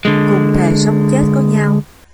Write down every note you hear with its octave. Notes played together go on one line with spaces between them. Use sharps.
D3 G#3